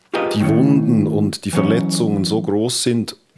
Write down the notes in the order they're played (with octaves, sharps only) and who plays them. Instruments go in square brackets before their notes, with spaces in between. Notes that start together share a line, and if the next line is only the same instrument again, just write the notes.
[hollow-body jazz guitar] F4 G4 G#4 A#4 B4 D#5
A2 D#3 C#4
E3 F#3 C#4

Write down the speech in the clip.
die Wunden und die Verletzungen so groß sind,